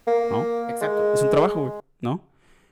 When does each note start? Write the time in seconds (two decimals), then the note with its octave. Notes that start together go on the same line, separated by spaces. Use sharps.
0.07 A#3
0.81 G#3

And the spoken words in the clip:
¿no? Exacto. Es un trabajo, güey, ¿no?